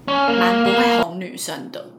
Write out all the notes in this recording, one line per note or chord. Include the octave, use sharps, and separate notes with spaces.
C#4
A#3
A#3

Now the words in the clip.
蛮不会哄女生的。